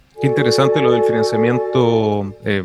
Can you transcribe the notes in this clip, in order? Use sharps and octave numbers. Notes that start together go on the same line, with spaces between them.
F#4 A4 D5 G#5